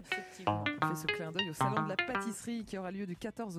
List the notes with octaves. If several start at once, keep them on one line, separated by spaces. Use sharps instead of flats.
F#4
G#2
D4
D#3
G#4
A#5
C3
D#3
F4
G3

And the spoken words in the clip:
Effectivement. On fait ce clin d'œil au salon de la pâtisserie qui aura lieu du 14